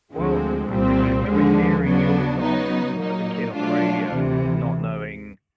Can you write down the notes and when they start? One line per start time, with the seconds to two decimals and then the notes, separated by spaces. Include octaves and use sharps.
0.15 D2 D3 F3 G#3 C4
0.71 C2 A#2 G3 C4
1.28 D#2 D3 F3 G#3
1.85 C#3 F#3 B3 D4
2.41 C#3 F#3 B3 D#4
2.98 A#2 F#3 A#3 D#4
3.55 B2 F#3 A3 D4 F4
4.11 D2 C3 E3